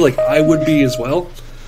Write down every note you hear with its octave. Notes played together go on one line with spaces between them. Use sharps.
D#5